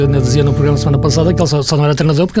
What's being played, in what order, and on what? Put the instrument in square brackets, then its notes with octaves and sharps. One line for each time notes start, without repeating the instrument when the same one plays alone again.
[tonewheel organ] D2 A2 D3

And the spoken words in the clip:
eu ainda dizia no programa semana passada que ele só, só, não era treinador porque